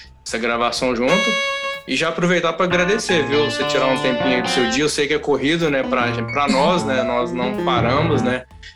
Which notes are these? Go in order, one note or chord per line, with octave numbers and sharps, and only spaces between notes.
C#5
F3 D4
A#2 G#5
D4
D3
F3 F#3 B3
C4
B3
A#2
C#7
A5
A2
E5
F3
G#3
F3
E1
D#1
A2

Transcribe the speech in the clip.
essa gravação junto. E já aproveitar para agradecer, viu? Você tirar um tempinho aí do seu dia. Eu sei que é corrido, né? Para nós, né? Nós não paramos, né?